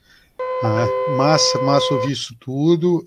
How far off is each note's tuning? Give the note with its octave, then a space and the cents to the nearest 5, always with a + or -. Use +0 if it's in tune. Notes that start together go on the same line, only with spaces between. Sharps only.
C5 -45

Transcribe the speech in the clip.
Ah, massa, massa ouvir isso tudo.